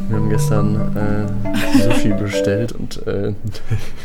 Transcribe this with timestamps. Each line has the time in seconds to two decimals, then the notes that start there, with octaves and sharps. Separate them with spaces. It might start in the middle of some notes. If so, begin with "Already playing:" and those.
Already playing: G3
0.13 D3
0.35 D3
0.57 G3
0.79 G3
1.01 C#4
1.23 G3
1.45 D4 E5
1.63 D4 C#5 E5
1.78 B4 D5
1.89 D4
2.11 G3 C#5 E5
2.33 D4 B4 D5
2.47 B4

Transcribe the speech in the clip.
Wir haben gestern äh, Sushi bestellt und äh,